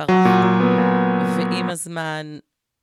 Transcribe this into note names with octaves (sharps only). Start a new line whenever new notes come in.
F#3
A#2
F#3
B3
A#2